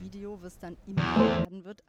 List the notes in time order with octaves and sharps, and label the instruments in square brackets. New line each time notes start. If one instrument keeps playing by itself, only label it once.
[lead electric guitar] E2
[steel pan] A3 C5